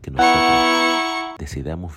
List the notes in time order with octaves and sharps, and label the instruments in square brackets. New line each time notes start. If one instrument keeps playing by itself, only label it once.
[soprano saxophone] B3 [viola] E4 [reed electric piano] F#5 [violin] A#5 C#6